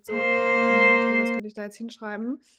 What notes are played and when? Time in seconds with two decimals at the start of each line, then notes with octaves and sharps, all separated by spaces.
0.11 A#3 C5